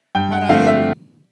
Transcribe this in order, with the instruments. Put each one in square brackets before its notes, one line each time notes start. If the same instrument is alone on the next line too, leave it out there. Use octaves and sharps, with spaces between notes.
[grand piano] G2 [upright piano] G5
[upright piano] F#5
[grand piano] D3 F3 A3 C4 [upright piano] F5
[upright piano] E5